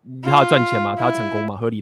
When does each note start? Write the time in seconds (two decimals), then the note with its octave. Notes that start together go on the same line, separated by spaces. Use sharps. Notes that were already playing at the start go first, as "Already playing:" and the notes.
0.25 F4
0.98 E4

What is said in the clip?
他要赚钱嘛，他要成功嘛，合理。